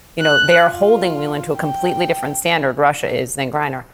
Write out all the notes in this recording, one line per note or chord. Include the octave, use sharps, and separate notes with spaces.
F#6
F4
G5